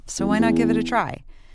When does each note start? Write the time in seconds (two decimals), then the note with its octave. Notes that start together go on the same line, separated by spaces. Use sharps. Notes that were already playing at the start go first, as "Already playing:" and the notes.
0.19 E2
0.29 F2
0.39 E2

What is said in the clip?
So why not give it a try?